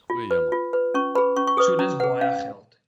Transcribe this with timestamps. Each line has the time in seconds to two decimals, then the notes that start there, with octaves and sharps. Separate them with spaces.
0.10 F4
0.31 B4
0.52 F4
0.73 B4
0.94 C#4 C#6
1.15 B4 B5
1.18 G#4
1.36 C#4 C#6
1.47 C#6
1.57 G#4 B4 D#6
1.79 C#4 A#5
2.00 G#4 B4 F#5
2.21 C#4 F5